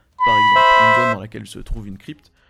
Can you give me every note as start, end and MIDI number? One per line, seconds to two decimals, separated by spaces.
0.20 1.05 83
0.56 1.12 72
0.56 1.12 76